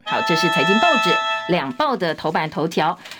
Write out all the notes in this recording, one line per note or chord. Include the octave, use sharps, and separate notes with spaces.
E5 A5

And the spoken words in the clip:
好，这是财经报纸两报的头版头条。